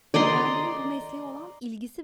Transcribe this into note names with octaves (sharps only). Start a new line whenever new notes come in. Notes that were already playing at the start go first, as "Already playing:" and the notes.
D5 D#5 A#5 C6